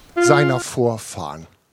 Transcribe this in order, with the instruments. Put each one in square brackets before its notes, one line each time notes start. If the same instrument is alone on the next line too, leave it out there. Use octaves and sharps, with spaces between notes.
[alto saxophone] F4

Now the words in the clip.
seiner Vorfahren.